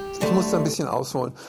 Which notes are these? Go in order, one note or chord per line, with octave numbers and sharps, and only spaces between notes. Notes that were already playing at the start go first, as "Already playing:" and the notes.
Already playing: G4
D2 D3 A3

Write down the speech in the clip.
ich muss da ein bisschen ausholen.